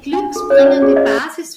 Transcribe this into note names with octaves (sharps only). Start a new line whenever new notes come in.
D4
A4
C#5
C#4
D5
G#4
D#5